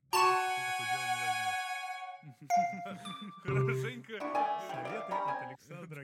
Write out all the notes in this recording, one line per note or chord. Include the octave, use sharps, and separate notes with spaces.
F#4 C#5 F#5 G#5 A5 C6 C#6 E7
F5
D6
C3
D4 E4 F#4
A3 D5 G#5
E4 G4
D5 E5 F5
G3 C#4 A#5 B5
C4 G#5